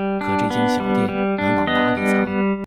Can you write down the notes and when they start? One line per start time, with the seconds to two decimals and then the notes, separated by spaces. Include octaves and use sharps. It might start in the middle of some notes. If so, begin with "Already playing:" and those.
Already playing: G3
0.21 D4
0.50 B3
0.80 G3
1.09 G3
1.38 D4
1.67 B3 D#5
1.97 G3
2.27 G3